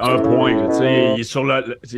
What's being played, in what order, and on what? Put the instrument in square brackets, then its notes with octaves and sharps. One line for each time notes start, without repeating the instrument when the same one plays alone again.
[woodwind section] C3 [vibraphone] C#4 E4 A4
[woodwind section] C#3
A2
B2
C3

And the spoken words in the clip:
Euh, un point. là. Tu sais, il est sur, le,